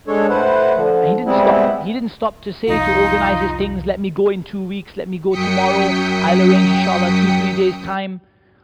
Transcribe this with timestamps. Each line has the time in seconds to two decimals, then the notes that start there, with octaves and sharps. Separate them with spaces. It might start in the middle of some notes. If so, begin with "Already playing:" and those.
0.07 G#3 D4 A4 C#5
0.29 A2 B4 C5 F#5
0.76 D3 F3
1.26 G3 G#3 B3 C4 E4
2.68 C2 F2 F3 D#4 F4
5.30 F#2 F#3 G5 D#6 B6 C#7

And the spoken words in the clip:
And he didn't stop. He didn't stop to say, to organize his things, let me go in two weeks, let me go tomorrow, I'll arrange inshallah two, three days' time,